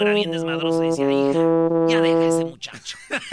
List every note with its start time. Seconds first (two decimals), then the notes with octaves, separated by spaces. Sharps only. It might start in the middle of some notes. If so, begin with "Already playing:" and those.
Already playing: G#3
0.25 E3
0.62 E3
0.98 C#3
1.34 E3
1.70 E3